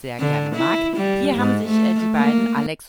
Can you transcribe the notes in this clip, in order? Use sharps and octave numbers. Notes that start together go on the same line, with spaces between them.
D3
E4
G3
G#2
A3
A#3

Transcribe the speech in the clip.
sehr gerne mag. Hier haben sich äh, die beiden, Alex